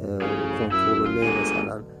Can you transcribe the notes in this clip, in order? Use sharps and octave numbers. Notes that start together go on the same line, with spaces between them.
A1 G#4 F5
F#2 E4 E5 E6
F4
G1 G#3 A#3 D#7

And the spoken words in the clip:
کنترل مثلا